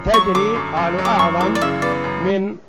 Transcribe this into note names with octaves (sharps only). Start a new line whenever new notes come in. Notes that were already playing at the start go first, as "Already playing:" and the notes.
Already playing: F#2
F#3 C#6
D3 D6
F#2
F#2
F#3
D6
F#2 C#6
E3 D6
D5
C#3 E5
B3 D5
F#2